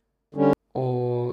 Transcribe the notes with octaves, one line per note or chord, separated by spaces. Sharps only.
D3 G3 C#4